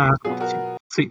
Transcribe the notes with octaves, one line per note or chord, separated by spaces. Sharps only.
B2 F#3 B3 F4 G#4
F#4 A#4